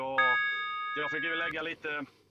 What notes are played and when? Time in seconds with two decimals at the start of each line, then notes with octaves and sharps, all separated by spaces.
0.18 D#6 G#6 C#7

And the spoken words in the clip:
Och jag fick ju lägga lite